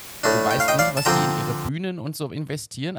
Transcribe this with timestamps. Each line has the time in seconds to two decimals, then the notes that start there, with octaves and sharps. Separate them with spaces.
0.24 A2 A3 D4
0.51 G5
0.60 F5
0.68 D#5 G5
0.79 D5 F5
0.97 A5
1.05 D3 F3 C4 G5 A#5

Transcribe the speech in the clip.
Du weißt nicht, was die in ihre Bühnen und so investieren.